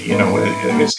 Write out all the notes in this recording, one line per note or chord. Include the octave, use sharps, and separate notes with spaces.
G#2 A#3 B3 D4 F4
E4
D2 F#3 G3 A#3 F#5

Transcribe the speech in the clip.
you know, it, it's